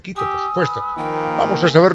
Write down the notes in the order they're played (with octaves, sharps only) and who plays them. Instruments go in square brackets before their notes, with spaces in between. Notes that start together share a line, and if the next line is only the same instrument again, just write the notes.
[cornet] G4 [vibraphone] G#5 E6 [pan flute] D#6
[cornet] B4
[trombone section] D#3 F3 A#3 [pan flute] G5